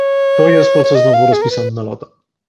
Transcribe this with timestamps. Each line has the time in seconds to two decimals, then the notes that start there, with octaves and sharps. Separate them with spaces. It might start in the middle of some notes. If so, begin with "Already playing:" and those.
Already playing: C#5
0.84 C#5
0.95 D#5
1.13 F5
1.33 G#4
1.42 A#4
1.50 B4